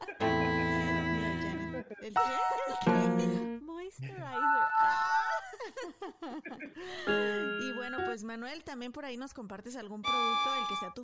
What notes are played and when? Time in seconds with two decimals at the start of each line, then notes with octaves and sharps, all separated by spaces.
0.20 E2 A2 A3 C4 E4
2.16 F#5 A#5 E6
2.87 F3 F#3 A#3
4.32 A5 E6 F#6
7.07 G#3 G#4 F6 G#6 F7
7.98 F#4
10.04 G#5 D6